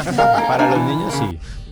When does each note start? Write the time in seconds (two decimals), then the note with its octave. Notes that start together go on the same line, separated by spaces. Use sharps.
0.18 A#4 F5
0.38 A#3 A4
0.59 A#3 D4 G#5
0.75 E3
1.09 C#3 A#3